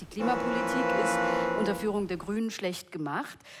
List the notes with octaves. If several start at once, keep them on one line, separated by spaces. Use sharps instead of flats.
E3 F3 A#3 C4 C#4 B4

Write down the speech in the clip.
Die Klimapolitik ist unter Führung der Grünen schlecht gemacht.